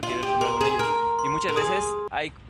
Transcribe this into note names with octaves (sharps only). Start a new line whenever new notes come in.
F4 C6
G4
A#4 C6
G#4
A#4 F6
C6
A#4
G#4 D#6